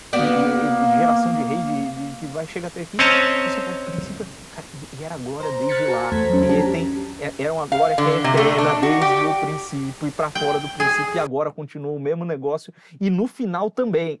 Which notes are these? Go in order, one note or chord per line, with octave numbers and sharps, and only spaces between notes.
A#3 B3 F#4 D5
C4 C#4 C#5 D#5 A5 A#5
C5 A#5
F6 F#6 G#6 A6 B6 C#7
F#4 A5 A#5
E2 A3 C5 A#5 G#6 B6
F#3 C#4
F3 D4 G4 A5 A#5
F5
D3
C3
A3
D4
F#4
G4
G5
G#4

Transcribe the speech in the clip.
e, e- e geração de rei de, de- que vai chegar até aqui. Isso é o princípio, cara, e, e era glória desde lá. E tem, é- era uma glória que é eterna desde o princípio e para fora do princípio e agora continua o mesmo negócio e no final também.